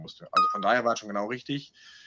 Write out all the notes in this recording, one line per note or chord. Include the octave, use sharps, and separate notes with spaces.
D#6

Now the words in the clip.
musste. Also von daher war es schon genau richtig.